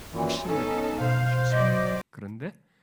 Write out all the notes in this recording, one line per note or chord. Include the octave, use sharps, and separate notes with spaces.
F#2 A#2 E3
B3 C#4 D#4 A4
B2 C5 F5
F#3 D5 D#5